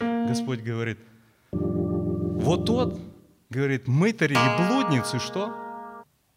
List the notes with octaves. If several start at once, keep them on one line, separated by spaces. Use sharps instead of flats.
A#3
F2 A2 D#3 F3 G3 D4
G#3 A#3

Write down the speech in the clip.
Господь говорит– вот тот, говорит, мытари и блудницы, что?